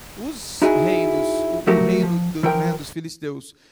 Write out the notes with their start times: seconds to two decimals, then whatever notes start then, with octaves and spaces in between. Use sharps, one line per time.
0.62 D#4 E4 F#4 G#4
1.67 F3 F#3 A3 F#4 G4 A#4
2.03 F3
2.43 E3 F3 A#4 G5